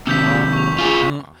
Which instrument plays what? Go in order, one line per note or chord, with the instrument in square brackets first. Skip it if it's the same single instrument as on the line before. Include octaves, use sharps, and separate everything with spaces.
[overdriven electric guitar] D#2 C3 [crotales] E6 G6 B6
[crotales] C#6 F7
[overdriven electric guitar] F4 G#4